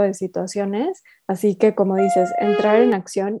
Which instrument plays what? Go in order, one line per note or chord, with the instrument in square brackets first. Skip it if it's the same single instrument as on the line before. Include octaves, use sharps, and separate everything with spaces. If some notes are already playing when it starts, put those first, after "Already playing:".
[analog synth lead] F5
[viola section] G#4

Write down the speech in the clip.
de situaciones. Así que, como dices, entrar en acción.